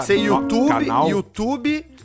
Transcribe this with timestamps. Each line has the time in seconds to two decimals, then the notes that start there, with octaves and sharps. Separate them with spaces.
0.16 A#3 C#4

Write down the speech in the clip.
ser No- YouTube, canal? YouTube,